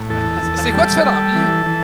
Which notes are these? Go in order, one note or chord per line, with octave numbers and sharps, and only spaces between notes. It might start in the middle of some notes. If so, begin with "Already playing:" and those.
Already playing: A2
E2 A4
E2
G3
G3
E3
E3